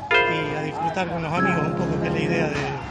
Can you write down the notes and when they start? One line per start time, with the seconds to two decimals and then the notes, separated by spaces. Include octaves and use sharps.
0.11 F4 G#4 A#4 C5 B5
1.37 C#3 F3 G#3 E6 G#6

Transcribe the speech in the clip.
y a disfrutar con los amigos un poco, que es la idea de,